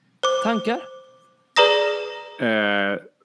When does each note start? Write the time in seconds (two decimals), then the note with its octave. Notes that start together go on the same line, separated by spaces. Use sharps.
0.23 C5 D6
1.56 G#4 B4 D5 A#5 D#6 A#6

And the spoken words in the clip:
Tankar? Eh,